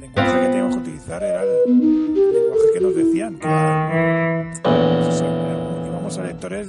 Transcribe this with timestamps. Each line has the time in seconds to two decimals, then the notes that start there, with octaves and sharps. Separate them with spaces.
0.17 B3 C4 F4
1.20 D#5
1.40 B4
1.67 B3
1.81 D#4
2.15 G4
2.33 A#4
2.53 A4
2.79 F#4
2.95 E4
3.42 D#3
3.91 E3
4.65 A#1 E2 A2